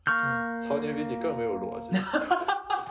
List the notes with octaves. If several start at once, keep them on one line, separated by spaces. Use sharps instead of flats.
A#3 C#6 F6 G6